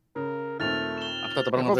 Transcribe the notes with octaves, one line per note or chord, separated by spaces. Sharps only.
C#3 A#4
D#2 A#2 A3 C4 F6 A6 F7
E7 G7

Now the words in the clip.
Αυτά τα πράγματα.